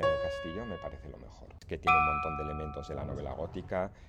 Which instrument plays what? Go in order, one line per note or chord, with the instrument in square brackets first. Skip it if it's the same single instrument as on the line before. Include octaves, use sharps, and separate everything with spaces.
[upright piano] C#5
[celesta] F#5 D6 E6 D7 D#7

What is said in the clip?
en el castillo me parece lo mejor. Que tiene un montón de elementos de la novela gótica,